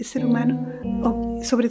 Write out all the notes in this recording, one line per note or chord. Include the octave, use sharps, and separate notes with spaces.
D#3 B3 C4 D4
A1 G3 A#3